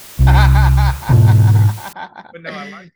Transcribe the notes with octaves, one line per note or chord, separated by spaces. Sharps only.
C2
G#2 B2 E3